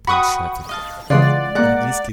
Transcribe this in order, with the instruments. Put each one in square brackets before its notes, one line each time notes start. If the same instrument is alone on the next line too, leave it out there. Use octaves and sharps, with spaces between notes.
[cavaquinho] F#4 B4 G5 [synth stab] B5 C#6 D#6
[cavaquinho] D#5 F5 A5
[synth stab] C#3 E3 G#3 [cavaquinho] F4 F#5 C6 [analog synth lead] D5
[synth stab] G#3 A#3 [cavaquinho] F#5 A#5